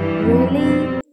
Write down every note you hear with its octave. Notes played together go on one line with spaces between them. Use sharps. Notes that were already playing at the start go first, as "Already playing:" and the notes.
Already playing: G2 E3 G3
F2
B2 G3 C4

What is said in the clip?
really